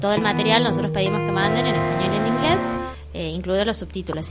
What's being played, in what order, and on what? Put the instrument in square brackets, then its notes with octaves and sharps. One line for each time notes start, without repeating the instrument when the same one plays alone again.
[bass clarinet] D#3 [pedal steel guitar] E3 B3
[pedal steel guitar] F4
[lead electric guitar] A#2 E5 [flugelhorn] C4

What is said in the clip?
Todo el material nosotros pedimos que manden en español y en inglés, eh, incluidos los subtítulos.